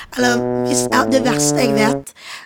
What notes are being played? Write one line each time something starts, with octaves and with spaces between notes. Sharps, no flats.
B2
A2
D3
C#3